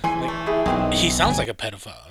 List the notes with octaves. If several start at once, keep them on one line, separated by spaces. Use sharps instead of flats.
E3 G#4 G#5 C6
A3
E4 G#4 G5
B1 D#3 E3 C4 D#5 C6
G1 G#5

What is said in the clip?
like he sounds like a pedophile.